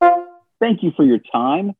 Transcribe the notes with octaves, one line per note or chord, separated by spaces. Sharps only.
F4